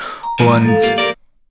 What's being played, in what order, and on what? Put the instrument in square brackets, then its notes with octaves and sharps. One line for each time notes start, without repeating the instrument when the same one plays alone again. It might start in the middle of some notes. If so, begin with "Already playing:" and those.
[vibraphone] A#5
[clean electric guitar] G#2 E3 F3
[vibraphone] A4 F5
[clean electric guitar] A#3 F4 [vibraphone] G4
[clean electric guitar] A#4 D5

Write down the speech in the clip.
Und